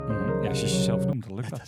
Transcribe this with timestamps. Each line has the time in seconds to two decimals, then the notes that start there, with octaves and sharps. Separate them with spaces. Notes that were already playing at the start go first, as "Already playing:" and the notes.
Already playing: C#2 D#3 D#5
0.10 C5
0.20 F#3
0.28 A#4
0.45 C3 F#5
0.72 F#3